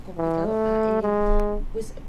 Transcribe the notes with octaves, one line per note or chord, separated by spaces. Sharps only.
E3
A3
G#3